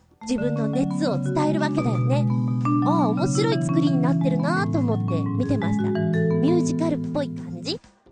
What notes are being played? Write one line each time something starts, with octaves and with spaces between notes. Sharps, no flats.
A3
D3
C#4
F#3
B3
C#3
F#4
G#3
D4
B2
B2
G#3
B3
B2
D4
F#3
B3
C#3
E4
E3
C#4
E3
E3
G#3
B3
A2
A2
F#3
C#4
G#2
G#4
G#3
F#4
E3
A4
B3
B3